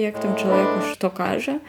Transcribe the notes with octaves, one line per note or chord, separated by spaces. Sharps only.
A2 G#3 A3
D4 B4 B5